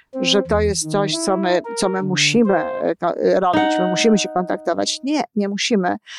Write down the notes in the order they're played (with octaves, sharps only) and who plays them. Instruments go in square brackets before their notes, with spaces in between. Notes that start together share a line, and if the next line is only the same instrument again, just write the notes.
[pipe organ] C4
E2
D#3
E4
A#4
D3
C5
[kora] D#4 F#5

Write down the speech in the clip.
że to jest coś, co my, co my musimy e, robić, my musimy się kontaktować. Nie, nie musimy,